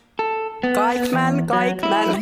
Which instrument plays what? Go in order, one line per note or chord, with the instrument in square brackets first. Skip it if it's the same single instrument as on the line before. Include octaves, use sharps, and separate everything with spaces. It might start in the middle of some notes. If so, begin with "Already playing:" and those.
[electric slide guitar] A4
B3
E2
F#3
E4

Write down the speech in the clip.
Kaikman, kaikman.